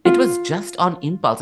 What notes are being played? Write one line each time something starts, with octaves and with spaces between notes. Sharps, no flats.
F4 F5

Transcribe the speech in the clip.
it was just on impulse